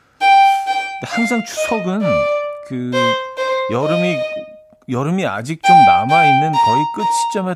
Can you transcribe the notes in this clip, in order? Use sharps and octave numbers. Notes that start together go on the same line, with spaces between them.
G5
G5
F5
D#5
D5
C5
C5
D#5
G5
G5
A#5
A#5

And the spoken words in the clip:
항상 추석은 그 여름이 여름이 아직 좀 남아 있는 거의 끝 시점에